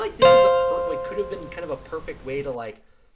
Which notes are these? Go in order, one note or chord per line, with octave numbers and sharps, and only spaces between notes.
C5 F5